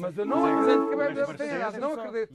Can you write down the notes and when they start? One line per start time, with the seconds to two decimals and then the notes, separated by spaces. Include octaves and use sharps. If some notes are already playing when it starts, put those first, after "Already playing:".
0.21 C#4 E4 A4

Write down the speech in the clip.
Mas eu não Mas é- acredito que a BMW tenha Mercedes dado, não só- acredito.